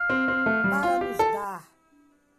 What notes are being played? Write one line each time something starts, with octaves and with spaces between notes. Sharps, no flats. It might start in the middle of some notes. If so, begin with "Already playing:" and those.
Already playing: F5
C4
C4
A3
G3
F4
G4
A4